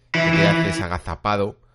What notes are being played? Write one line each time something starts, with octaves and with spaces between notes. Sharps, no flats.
E3
E3